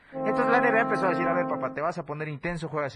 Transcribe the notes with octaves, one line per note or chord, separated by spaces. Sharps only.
D#3 F3 A3 C4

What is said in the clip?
Entonces la NBA empezó a decir, a ver papá, te vas a poner intenso, juegas